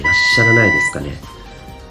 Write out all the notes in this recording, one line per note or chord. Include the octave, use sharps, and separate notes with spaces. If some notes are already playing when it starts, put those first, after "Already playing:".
B5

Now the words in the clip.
いらっしゃらないですかね？